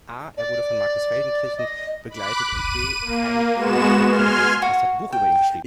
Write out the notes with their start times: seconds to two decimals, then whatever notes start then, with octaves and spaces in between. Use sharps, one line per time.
0.37 D5
1.57 D#5
2.09 B5 D6 F#6
2.52 D#7
3.01 A#3
3.53 G#3 B3 F#4 E7
4.06 G#5 C6 F6
4.62 F#4
5.12 G5